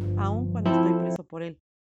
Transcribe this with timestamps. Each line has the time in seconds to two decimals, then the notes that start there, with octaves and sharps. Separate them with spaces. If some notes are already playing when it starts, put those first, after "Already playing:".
Already playing: G1 G2 F3
0.65 F3 C4 E4 A4